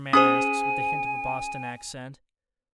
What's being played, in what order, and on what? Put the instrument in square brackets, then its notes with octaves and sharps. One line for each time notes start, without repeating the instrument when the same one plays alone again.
[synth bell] C#4 G#4 C5 [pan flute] G#5 [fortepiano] D#6